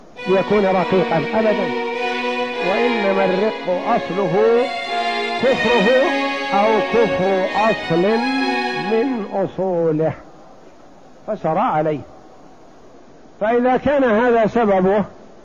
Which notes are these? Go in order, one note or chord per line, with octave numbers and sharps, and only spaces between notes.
B3 F#4 B4
A#4
A#3 D#4 F#4 B4
A#4
B3 F#4
B3 F#4 B4
B4
A#3 F4 G#4 B4
A#4
A#3 C#4 G#4 B4
C#4 F4 G#4 C#5
B3 F#4
F5
A#3 F4 G#4
B3 D#4 F#4 D#5
C#4 G#4 C#5
C#5
A#3 C#4 F#4
C#5
B3 D#4 G#4 C#5
D#5
B3 F#4 F#5
G#5
B3 F#4